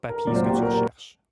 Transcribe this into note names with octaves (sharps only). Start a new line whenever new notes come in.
A#4
A#2 F#3 D5
C5
G4
F#4
A#4